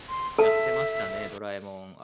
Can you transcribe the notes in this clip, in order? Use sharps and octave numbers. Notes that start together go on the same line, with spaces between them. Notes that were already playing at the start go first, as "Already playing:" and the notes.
C6
A4 E5 A5